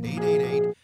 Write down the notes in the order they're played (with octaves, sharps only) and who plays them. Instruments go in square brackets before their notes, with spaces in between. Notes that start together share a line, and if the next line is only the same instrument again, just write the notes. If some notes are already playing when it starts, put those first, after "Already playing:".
Already playing: [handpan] A#2 F3 A#3
[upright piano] G#4
G#4